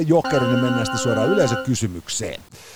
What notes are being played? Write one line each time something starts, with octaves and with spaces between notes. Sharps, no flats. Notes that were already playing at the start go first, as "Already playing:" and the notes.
C4 F6 F#6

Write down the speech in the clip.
jokeri, niin mennään sitten suoraan yleisökysymykseen.